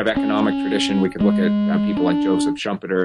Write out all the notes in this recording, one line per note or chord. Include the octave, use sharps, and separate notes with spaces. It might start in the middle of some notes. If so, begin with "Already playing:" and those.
C#4
G#3
D4